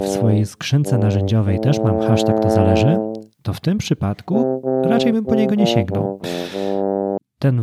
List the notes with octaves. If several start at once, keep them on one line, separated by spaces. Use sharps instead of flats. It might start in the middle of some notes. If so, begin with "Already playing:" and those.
Already playing: G2
G2
A2
C3
C3
C3
A#2
G2
F2
G2